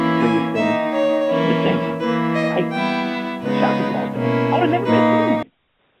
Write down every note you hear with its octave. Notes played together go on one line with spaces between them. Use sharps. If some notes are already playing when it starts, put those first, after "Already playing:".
Already playing: E3 A#3 C#4 E4
G#5
D#3 A#3 D#4 E5
C#5
E3 A#3 C#4 E4
E3 A#3 E4 B4
D#5
G3 B3 E4 G5
C#3 G#3 B3 D#4 B4
B2 A#3 C#4 E4
A#2 A#3 D#4 B4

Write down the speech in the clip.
greatest thing. Just saying, like, shout out to Blog Talk. I would have never met Smooth.